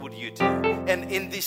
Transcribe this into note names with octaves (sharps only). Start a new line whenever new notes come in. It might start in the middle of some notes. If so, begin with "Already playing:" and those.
Already playing: A2 F3
F2 C3 G3 G4
A4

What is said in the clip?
would you do? And in this